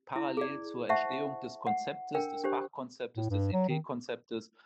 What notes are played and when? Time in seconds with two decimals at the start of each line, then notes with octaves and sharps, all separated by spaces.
0.16 E4
0.37 G#4 D5
0.89 C5 E5 F#5 A5 C#6
1.67 F#5
2.14 D4 A#4 G5
2.44 D4 G4 C5
3.17 A2
3.30 G2
3.53 F#3
3.69 D#3